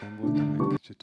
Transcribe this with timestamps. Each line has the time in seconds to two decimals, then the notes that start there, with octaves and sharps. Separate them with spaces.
0.23 D3 A3 D4
0.59 C#3 G3 B3 D4 C#6